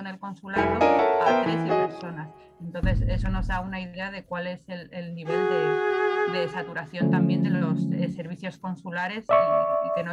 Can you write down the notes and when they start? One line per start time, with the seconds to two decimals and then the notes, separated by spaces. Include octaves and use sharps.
0.55 F1 G3 E4 G#5 C#7
0.81 C#4 D4 F4 A#4 D#5 G#5
0.99 A4 A#4 C#5 E5 F#5 A5
1.26 B3 A#4 C5 E5 G5
1.46 E3
1.67 F#3 F#4 G#4 D#5
2.83 D#1 G#1
5.28 F#4 G#4
7.01 D3 F3 F#3 A3 C#4
9.29 D5 E5 C#6